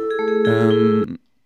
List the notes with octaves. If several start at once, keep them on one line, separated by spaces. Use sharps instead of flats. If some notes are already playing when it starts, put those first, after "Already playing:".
Already playing: E4 A4
G#4
A3
G#4
E4 G#4
E4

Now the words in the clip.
ähm,